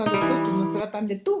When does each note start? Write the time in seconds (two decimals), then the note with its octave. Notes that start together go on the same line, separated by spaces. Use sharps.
0.06 D#4
0.14 G3
0.21 E3